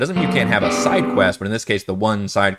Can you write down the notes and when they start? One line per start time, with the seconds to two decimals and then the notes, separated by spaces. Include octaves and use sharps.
0.16 E2 F#3 A4 A#4 F5
0.61 B3 C4 D4 G4 G#4 D5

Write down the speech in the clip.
Doesn't mean you can't have a side quest, but in this case the one side